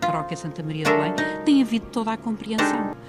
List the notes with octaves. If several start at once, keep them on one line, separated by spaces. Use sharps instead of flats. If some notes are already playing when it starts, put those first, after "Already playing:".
F4
F#3 G#3 D4 A4 A#4 E5
D#4
G#3 D4 D#4 G4 A4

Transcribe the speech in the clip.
Paróquia Santa Maria de Belém, tem havido toda a compreensão,